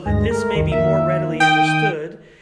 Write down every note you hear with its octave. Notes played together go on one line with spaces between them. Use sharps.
D2 G2 G#3 A#6
A3 A#4
C2 F2 D#3
D#3 A#3 E5
D#3 G5 D#6